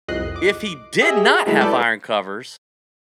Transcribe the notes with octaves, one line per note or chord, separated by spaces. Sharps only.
C2 F2 D#5 F#6 C7
D6
G4 G#4 D#5 E5 G5
F#3 G#3 A3 E4 A4 B4
A4 B4 D5 A5 D6 G6